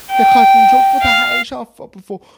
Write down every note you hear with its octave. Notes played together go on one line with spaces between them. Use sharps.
G5
F5